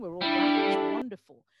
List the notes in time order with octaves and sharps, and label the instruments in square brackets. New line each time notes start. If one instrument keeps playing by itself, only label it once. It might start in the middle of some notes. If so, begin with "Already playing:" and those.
[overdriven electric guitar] G3 [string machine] D4 [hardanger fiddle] E4
[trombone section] G4 A4